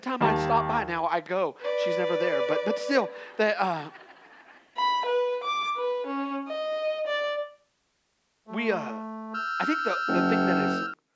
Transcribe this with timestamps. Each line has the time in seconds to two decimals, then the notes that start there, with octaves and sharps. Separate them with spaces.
0.21 D#2 G3 A5
1.61 B4 D5
4.77 B5
5.06 B4
5.44 D6
5.76 B4
6.07 C#4
6.48 D#5
7.07 D5
8.47 A3
9.34 E6 F6 G6
10.08 F#1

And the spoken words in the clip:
time I stop by now, I go. She's never there, but, but still, that, uh, we, uh, I think the, the thing that is